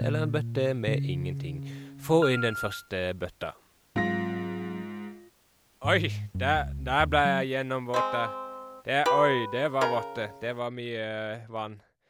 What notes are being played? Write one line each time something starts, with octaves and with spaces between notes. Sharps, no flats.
A#2
C#3
F6
G#2 F#3 C4 F4 A#6
G#2
F#2
C#2
D#2
F#3
G#3 C4
G4 B4
C#3 A#4